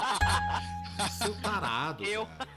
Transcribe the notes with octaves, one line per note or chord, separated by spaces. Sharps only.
F2 G#5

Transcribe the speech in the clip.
é, Seu tarado, Eu, cara.